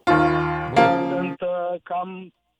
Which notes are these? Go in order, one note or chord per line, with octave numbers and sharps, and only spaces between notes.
D#2 D#3 F4
C#3 F3 A#3